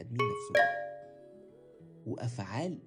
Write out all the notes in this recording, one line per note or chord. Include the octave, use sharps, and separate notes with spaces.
G#4 C#6 C#7
D5 F5 A#6 D7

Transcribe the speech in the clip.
آدمين نفسهم وأفعال